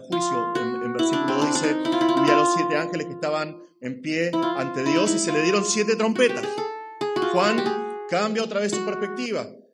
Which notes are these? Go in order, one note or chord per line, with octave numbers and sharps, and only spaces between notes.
F4
F#4
E4
D4
C4
D4
D4
D#4
E4
F4
E4
F4
E4
F4
E4
F4
E4
D#4
E4
F4
F#4
G4
G#4
A4
G#4
F#4
F4
F#4
G4
G#4
F#4